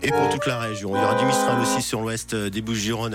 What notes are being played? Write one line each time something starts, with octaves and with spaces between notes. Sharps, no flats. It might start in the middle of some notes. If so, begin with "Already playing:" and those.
G2 D3 A#4 G#5
D5
G#3 C4 B4 G5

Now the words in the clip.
Et pour toute la région, il y aura du Mistral aussi sur l'ouest des Bouches-du-Rhône